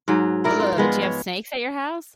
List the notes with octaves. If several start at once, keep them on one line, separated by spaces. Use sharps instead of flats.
G#2 F#3
E4 A#4 D5
F4
F3 G#3 B3
C#5